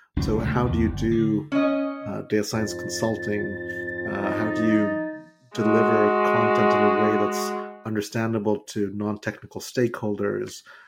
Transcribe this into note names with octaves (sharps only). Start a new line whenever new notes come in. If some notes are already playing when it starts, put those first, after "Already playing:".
G1 C2 D4
C#2 G#2 B2 A3
A#1 E2
G1
D3
C#4 D#5
F2 G#2 A6
F3 D#4
G#3 F#4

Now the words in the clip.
So, how do you do uh, data science consulting? Uh, how do you deliver content in a way that's understandable to non-technical stakeholders?